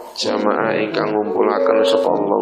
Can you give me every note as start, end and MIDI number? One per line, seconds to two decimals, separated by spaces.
0.22 0.56 56
0.22 0.56 58
0.22 0.56 59
0.22 0.56 61
0.22 0.56 66
0.22 0.56 72
0.58 0.83 46
0.58 0.83 50
0.58 0.83 54
0.58 0.83 56
0.58 0.83 73
0.90 1.10 40
0.90 1.10 51
0.90 1.10 64
1.23 1.50 58
1.23 1.50 66
1.23 1.50 69
1.54 2.04 60
1.54 2.04 69
1.54 2.04 70
1.54 2.04 73
2.05 2.27 42
2.05 2.27 51
2.05 2.27 58
2.05 2.27 62
2.05 2.27 66
2.05 2.27 75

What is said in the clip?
Jamaah ingkang ngumpulaken sapa Allah